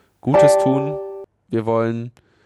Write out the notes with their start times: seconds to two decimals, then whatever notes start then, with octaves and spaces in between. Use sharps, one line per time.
0.34 G4 D5 A5